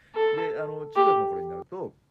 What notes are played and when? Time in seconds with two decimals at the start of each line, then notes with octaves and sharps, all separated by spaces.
0.15 A4
0.96 G4